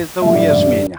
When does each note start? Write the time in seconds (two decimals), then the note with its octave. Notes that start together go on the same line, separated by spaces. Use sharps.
0.21 G2 D3 F#3 E5
0.35 D5
0.50 F#2 D3 G3 D5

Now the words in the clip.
jest do ujarzmienia.